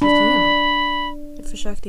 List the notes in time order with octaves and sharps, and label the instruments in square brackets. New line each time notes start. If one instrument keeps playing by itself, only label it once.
[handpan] D4 [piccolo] B5